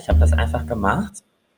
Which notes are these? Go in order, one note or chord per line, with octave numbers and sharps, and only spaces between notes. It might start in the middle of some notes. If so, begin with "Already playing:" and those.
D#2